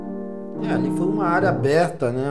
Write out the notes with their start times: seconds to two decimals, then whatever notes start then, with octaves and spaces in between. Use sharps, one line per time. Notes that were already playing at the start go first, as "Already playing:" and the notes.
Already playing: G3 A#3 D4 F4
0.55 D#3 F#3 A3
1.40 B2 G#3 C4 F4 A#4